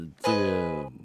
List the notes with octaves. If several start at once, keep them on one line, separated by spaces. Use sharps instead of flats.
G#4 B4 C5 D#5